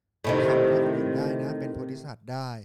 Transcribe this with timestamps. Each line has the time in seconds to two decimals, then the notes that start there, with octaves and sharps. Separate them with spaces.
0.24 A2 C3 D#3